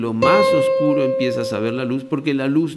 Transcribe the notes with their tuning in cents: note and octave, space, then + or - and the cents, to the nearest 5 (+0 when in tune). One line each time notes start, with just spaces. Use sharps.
C5 +25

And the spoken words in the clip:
lo más oscuro empiezas a ver la luz porque la luz